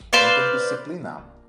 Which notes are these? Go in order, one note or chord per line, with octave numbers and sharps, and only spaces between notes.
B4 C5 D5 F5